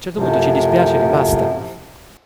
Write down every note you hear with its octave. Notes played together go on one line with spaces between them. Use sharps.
F#2 A2 C3 F3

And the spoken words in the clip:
certo punto ci dispiace e basta,